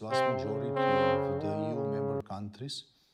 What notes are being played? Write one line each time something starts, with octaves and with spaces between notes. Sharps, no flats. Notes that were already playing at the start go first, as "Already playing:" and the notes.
C3 C4
C#3
C4
D#3
C#3